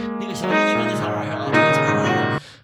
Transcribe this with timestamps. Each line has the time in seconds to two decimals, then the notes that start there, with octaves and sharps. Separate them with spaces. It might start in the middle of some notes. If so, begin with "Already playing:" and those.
Already playing: G#3 A#3
0.44 F#3
0.50 G#3 D#4
0.75 A#2
1.02 G#2
1.46 C#3
1.53 A#2 D#4
1.62 D#3
1.70 C#3
1.87 G#2
2.04 A#2 F#4